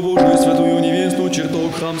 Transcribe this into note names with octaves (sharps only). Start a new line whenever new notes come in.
C4 C#4 C5 D5 F#5 G5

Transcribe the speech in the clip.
Божию, святую невесту, чертог, храм